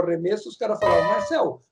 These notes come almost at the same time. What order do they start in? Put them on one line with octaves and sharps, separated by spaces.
D#5 B5 D5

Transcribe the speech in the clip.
arremesso, os caras falavam, Marcel,